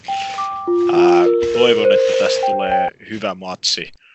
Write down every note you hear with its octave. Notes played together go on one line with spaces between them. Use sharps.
G5
D6
F4
F4
A#4
A#4
C5
C5
G5
G5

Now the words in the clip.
Ää, toivon, että tästä tulee hyvä matsi,